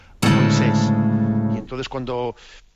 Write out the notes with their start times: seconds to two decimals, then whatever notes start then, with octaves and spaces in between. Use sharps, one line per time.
0.22 D2 A2 C#3 G#3 A4 A5